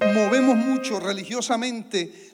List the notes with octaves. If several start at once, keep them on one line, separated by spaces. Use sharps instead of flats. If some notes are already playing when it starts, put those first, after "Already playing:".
C5 D#5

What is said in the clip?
movemos mucho religiosamente